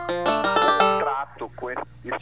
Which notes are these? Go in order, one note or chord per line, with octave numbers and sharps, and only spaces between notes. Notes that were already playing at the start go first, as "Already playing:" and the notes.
Already playing: F4
F3
A3 D4
G3 A#4
A4
D4
G4
G3 A4